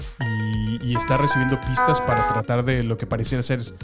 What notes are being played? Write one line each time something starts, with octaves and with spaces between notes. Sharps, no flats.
A#5
E4
G5
B3
G#4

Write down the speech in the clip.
y, y está recibiendo pistas para tratar de lo que pareciera ser